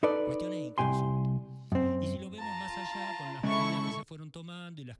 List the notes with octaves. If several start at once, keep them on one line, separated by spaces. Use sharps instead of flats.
D#4 A4 B4 D5
C2 F3 G4 G#5 C6
F#2 C4
F4 A5 A#5
C#3 G#3 E4 A4 C#6